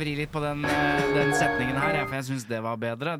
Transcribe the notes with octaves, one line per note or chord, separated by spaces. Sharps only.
D2 D#3 C#5
G#4
A#4 F5 F#5
G3 D#6 C7